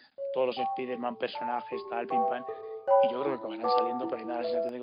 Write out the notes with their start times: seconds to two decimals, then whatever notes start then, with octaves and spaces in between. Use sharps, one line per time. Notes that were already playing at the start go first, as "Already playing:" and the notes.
0.18 C#5
0.57 G5 C#6
0.94 A4
1.33 D5 A5
1.72 G4
2.10 B4 E5 G5 C#6
2.49 A4
2.88 C#5 G5 B5
3.26 E4
3.64 B4 F#5 A5 D6
4.03 E4
4.41 B4 E5